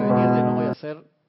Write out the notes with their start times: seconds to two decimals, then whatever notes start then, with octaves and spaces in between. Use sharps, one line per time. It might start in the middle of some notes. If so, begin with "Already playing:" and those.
Already playing: B2 G#3 B3
0.10 B2